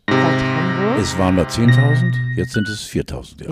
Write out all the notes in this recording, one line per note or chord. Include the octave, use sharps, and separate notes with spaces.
G#2 C3 A#6
B2 A#6
F#6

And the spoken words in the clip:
Stadt Hamburg. Es waren mal 10.000, jetzt sind es 4.000, ja.